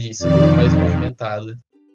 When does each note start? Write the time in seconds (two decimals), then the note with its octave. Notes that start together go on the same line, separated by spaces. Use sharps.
0.19 F2 D#3 D5